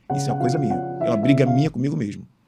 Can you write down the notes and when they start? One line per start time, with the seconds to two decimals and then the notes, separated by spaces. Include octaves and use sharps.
0.10 C#3 F#5
0.30 F#5
0.40 F3 F5
0.70 C#4 F#5
1.00 E3 E5
1.23 E5
1.31 C#3
1.46 F5